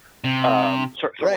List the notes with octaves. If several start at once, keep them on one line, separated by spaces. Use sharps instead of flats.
C3